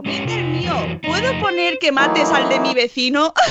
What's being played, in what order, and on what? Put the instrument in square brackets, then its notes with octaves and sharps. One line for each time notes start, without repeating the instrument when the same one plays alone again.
[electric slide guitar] G#3 C#4 G4 C#5
C3 F4
F2 E3 F#3
F2 D#4
C5
[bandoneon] E3 F#3 A3 A#3 D#4 E4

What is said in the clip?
En vez del mío, ¿puedo poner que mates al de mi vecino?